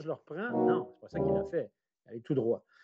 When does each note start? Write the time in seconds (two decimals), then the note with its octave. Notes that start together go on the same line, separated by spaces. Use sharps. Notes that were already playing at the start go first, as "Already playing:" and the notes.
0.50 B2 F#3 A#3 D#4 F#4
1.14 D#2 C#3 E3 G3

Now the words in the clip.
je le reprends. Non, c'est pas ça qu'il a fait. Il est tout droit.